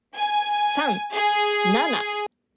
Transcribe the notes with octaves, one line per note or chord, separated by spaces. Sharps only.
G#5
G#4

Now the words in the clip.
3、7、